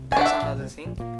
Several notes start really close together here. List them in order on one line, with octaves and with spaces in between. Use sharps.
G#5 D4 F#5 E5